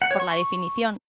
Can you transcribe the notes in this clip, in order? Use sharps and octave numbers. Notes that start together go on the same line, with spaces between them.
F#5
C#5
C#6